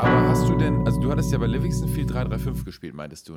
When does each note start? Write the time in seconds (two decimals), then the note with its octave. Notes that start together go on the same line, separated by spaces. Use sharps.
0.03 A#1 B2 D3 F#3 B5